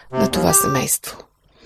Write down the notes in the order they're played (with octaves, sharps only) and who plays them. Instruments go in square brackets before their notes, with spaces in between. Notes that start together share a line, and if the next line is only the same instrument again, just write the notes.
[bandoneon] C3
D#2
G4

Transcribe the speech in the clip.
на това семейство.